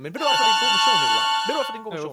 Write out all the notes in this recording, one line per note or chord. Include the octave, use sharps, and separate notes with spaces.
A5 C#6 F6 F#6